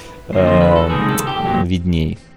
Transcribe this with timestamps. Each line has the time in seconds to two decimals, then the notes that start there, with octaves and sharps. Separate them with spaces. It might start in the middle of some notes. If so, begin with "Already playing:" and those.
Already playing: B4
0.33 D2 D3 F3 A#3 C5
0.47 C5
0.61 B4
0.76 A4
0.90 C#2 C3 D#3 G#3 G#4
1.09 A4
1.27 G4
1.46 A#2 F#3 A#3